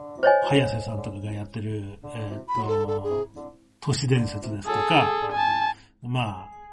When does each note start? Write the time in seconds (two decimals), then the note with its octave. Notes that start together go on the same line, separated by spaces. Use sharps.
0.23 C5 C#5 D#5 G#5
2.48 B5
2.68 A4
2.88 A4
3.04 G#4
4.65 G#4 A4
5.32 G#5 A5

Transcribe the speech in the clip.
早瀬さんとかがやってる、えっ、ー、と、都市伝説ですとか、ま